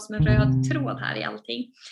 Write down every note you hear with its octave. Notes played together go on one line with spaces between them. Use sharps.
D#3
B2
C3